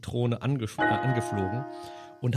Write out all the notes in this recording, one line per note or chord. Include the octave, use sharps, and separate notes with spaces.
D#4 F4 G#5 F#6 A#6